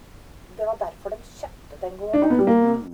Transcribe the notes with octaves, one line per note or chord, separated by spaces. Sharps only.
D4
D#4
B3
G3
A#3